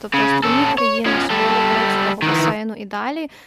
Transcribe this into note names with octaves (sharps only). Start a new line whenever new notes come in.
C#3
C#4 A4
C#5
F3 C#4
G3 A4
D#3 E3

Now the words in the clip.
Тобто острівні країни, особливо Карибського басейну і далі.